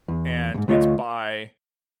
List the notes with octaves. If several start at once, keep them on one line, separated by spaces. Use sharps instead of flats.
E2
D2 G#2
D2 A3 F4 C#5 D#5